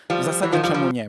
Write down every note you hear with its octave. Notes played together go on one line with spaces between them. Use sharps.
F3 G3
E3 F#3
D#3 F3
F3 G3
F3 G3